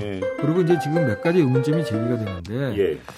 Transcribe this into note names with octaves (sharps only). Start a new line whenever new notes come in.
C5
E4
F#4
G5
C5
G#5
A#4
D5
E4
C#5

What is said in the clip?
예. 그리고 이제 지금 몇 가지 의문점이 제기가 되는데 예.